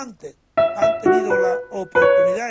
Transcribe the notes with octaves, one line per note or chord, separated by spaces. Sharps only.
E5
E5
F#4
B4
B4
C#5